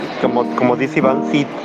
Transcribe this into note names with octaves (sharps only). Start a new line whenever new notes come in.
G3 A#3 D#4
D#3
G3 A#3 D#4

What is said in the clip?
como, como dice Iván, sí,